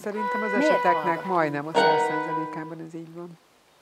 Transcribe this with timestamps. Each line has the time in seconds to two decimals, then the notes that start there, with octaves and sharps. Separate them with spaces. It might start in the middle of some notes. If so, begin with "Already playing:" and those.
0.16 B4
1.75 D#3 A#4 B4 F#5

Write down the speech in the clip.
Szerintem az Miért eseteknek hallgatunk? majdnem a száz százalékában ez így van.